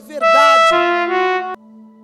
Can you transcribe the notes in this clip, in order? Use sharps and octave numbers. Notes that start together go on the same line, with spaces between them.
E5
F4
F#4